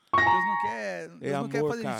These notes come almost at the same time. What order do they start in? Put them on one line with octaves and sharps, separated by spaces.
C#6 A#6 G#5 A#5